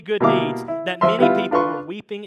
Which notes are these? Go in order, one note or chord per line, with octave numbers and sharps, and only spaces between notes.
B2 G3 A#3 E4 F5 D6
E4
F3 E5 C6
G3 B3 E4 F4
D4 F4 B4 C6 C#6